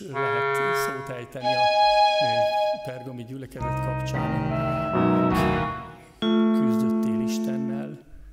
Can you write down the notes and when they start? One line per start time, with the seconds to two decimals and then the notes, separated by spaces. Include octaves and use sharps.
0.14 C#3
1.43 D#5 G#5
3.60 C2 D#4
4.14 A1 D#3
4.51 E5
4.93 F#2 B2 G#3 D#4 A#4
5.30 F1 D2 D#3 E3 A#3 F#4
6.22 A3 F4